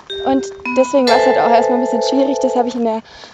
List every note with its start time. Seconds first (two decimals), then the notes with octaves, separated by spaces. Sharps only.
0.10 G4
0.65 B3
1.07 A4 B4 C5 E5 G#5 A5